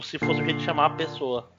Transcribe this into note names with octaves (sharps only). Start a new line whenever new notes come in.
A#2 D3 C7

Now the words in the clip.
se fosse o jeito de chamar a pessoa.